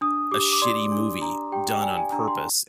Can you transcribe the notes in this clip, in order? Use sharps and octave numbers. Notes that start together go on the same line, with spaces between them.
D4 D#6
G4 D6
D6
D5 C6
D4
D4 A#5
G4 G5
G5
D5 G#5
G#5
D4 A#5
C6